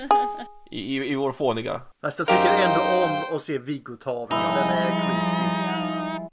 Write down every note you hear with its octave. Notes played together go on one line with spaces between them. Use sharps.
G#4
F#2 D#4 G4 A#4 C5 F5 G5
F3 G3 G#3 D#4 E4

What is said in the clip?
I, i, I vår fåniga. Fast jag tycker ändå om att se Viggo-tavlan Ja. för den är creepy. Ja.